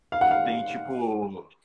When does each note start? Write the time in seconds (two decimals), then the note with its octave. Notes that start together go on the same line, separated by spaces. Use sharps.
0.12 F5
0.21 F#5
0.31 F5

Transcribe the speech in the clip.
tem tipo.